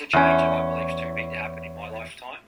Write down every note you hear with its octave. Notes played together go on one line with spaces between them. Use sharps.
E2 C#4